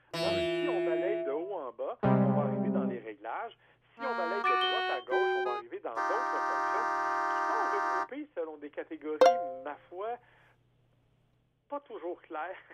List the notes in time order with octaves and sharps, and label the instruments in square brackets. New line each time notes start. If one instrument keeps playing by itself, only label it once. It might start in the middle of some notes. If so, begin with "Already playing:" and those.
[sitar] E3 [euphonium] F4
[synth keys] C3 G3 G#3
[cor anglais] A#3
[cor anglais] F#4 [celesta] D6 A6 D7
[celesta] G7
[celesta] F#4 [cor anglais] G5
[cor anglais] G#4
[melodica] D#4 F4 G4
[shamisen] C5 F5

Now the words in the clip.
Donc, ah si on balaye de haut en bas, on va arriver dans les réglages. Si on balaye de droite à gauche, on va arriver dans d'autres fonctions regroupés selon des catégories, ma foi, pas toujours clair,